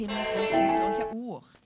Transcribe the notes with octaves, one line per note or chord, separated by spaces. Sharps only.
B2 A3 C4
A3 D4 A4
D1 E4 G5
G#5